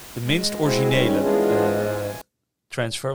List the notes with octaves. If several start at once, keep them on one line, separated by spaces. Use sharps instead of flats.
G#3
G#3 C4 E4 F#4 G#4
D#3 G3 C#4
E3 G#3 B3 D4 F4 G#4
G#5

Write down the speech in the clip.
de minst originele transfer.